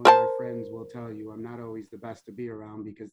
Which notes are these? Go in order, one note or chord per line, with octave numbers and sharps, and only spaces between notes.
A#4 C5 A5